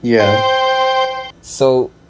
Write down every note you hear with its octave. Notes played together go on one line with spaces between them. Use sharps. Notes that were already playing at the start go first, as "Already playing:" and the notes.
C5 G5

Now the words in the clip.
Yeah. So,